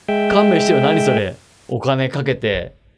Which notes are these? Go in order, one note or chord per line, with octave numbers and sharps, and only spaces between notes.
G#3 E5 G5